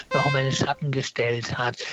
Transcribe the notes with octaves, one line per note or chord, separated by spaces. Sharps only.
C5